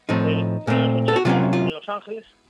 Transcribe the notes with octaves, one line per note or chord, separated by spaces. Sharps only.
A2 F3 A3 C4 D#4
A#2 A3 C4
A4
F#4
C3 F#3 A#3 C#4 F4
F4